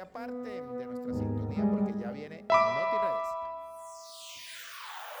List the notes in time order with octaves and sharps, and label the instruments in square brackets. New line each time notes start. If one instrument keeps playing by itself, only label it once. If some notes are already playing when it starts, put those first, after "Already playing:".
[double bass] B3
D#2 G#2
G3 G#3
[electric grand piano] E5 B5 D6